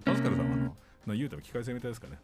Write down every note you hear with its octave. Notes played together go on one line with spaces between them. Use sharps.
C3 A#3 C#4